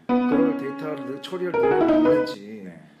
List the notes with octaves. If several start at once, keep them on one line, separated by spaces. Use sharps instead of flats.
B3
C#4
A#4
G#4
F#4
E4
D#4
B4